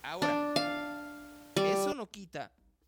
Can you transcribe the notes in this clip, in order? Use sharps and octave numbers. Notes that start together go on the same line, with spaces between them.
D4
F5
G3